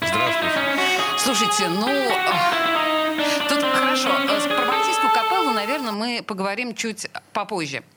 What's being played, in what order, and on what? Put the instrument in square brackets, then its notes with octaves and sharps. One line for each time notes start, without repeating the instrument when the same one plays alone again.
[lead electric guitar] E4
F4
E4
D#4
C#4
F#4
G#4
G4
F#4
F4
E4
E4
D#4
D4
D4
C4
C#4
D4
G#4
A4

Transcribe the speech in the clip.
Здравствуйте. Слушайте, ну... Тут хорошо, э, про Мальтийскую капеллу, наверное, мы поговорим чуть попозже.